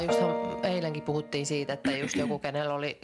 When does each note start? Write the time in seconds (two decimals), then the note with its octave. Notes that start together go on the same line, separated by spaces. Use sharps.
0.08 A#3 A#4 D5 D#5 F5